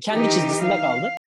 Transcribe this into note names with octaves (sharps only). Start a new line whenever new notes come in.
D#3 E3 D#4 G4
F5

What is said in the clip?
Kendi çizgisinde kaldı.